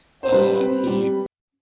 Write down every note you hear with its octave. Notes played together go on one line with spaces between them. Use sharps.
C5
G3 B4
C4
G3